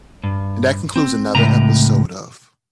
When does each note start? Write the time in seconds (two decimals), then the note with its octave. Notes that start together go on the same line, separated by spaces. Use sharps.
0.23 G2
0.96 C4
1.35 C#2 A2 C3 A#5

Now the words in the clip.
And that concludes another episode of